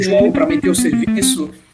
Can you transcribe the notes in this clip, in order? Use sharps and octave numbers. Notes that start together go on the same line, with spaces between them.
B3
C#4
D4
C#4
B3
A#3
A3
C4